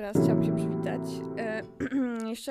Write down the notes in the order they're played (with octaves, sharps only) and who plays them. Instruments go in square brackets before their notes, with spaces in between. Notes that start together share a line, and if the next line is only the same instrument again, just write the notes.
[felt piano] A2 C3 E3 F#3 A#3 C#4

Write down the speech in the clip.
raz, chciałabym się przywitać. E, jeszcze